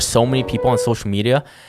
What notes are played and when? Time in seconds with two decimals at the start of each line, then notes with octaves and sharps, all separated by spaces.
0.21 E2 D3 F#3 C#4 A#4
0.53 B4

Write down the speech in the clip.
so many people on social media